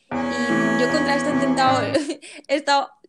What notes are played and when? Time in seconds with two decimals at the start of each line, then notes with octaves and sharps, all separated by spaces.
0.11 E2 C#4
0.50 C3 E3
0.89 E2
1.28 C3 E3
1.55 C#4
1.66 A1 D4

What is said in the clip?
Y mm, yo contra esto he intentado, he estado